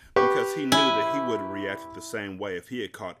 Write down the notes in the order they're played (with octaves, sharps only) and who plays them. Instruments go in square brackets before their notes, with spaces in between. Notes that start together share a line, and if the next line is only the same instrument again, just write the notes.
[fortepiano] G4 B4 C#6
[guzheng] E4 G#5